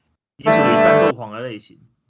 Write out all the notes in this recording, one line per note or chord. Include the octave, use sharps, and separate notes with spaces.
G2 D3 A3